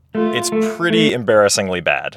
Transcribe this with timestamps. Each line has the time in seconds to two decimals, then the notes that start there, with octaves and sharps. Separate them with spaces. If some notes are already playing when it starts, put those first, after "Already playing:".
0.15 A3 F4
0.52 A3
0.90 A3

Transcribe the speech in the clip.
it's pretty embarrassingly bad.